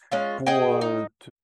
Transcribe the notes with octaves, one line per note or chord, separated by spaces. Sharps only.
G#3 C#4 F4
G#4 D#5 F#5 G5
D#4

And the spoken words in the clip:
Pour euh,